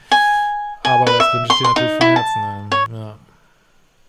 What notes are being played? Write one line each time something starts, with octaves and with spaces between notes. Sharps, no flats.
G#5
G#5
B4
E5
C6
C6
D#4
E4
A5
C#5